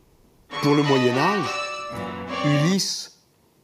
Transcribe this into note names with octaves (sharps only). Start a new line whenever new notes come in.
D3 C#6
D#5 A5 B5
F#4 G4
D5 E6
F#2 A#2 E3
C4 C#5 D5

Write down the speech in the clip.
Pour le Moyen Âge, Ulysse